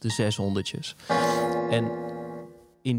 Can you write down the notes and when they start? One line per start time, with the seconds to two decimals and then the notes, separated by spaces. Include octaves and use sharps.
0.10 A#5
1.10 E2 A#2 C#4 F4